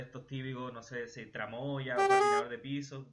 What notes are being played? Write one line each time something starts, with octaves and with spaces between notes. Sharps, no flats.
G4
G4
G#4